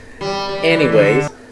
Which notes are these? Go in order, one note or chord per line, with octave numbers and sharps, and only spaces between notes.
G3
G3
E3
D3